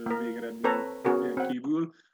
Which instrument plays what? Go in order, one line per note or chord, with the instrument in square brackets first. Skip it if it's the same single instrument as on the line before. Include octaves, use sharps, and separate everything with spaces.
[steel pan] A#3 A#4
C4 A4 B4 C#5 A#5
B3 C#4 F#4 G#4 A#4
C4 F#5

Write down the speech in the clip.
végeredmény ilyen kívül,